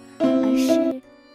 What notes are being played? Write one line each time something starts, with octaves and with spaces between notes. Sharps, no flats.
C4 E4
E4